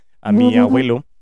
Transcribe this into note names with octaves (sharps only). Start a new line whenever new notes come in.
G#3
B3
B3
C4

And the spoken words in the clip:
a, mi abuelo,